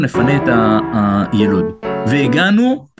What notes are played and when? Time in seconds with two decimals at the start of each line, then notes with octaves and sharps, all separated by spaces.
0.14 D2 C#3 E3 G3 F#4
0.28 G4
0.42 E4
0.54 F#4
0.65 E4
1.40 A3
1.83 C#3 F#3 A3
2.24 B3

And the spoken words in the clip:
נפנה את הילוד. והגענו,